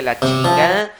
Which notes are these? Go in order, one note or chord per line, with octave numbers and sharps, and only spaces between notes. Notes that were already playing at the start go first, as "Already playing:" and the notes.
C3
F3